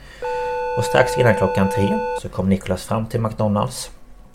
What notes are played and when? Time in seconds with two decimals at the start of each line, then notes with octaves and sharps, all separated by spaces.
0.22 B4 A5